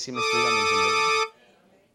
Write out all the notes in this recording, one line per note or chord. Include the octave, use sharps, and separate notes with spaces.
A4 D6 D#6